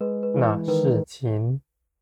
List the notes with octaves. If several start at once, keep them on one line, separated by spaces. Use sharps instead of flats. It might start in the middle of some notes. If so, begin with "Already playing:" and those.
G#3 B4
B4
E3
E4
D#3 B4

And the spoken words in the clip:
那事情